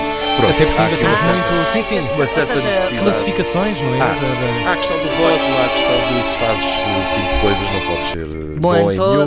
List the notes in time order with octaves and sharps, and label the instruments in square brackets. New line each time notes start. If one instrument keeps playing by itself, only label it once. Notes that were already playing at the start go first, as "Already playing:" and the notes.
Already playing: [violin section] A3 D4 A4
G5
A#4
A#4
A3 C#4 G4 C#5
A#4
A#3 D4 F4 A4 D5
A#4
A4
A3 D4 F4 A#4
A4
A#4
C#5
A3 C#4 E4 G4 D5
E5
D5
E5
A3 C#4 F4 F5
G5
A5
G5
A3 D4 F4 A4 A5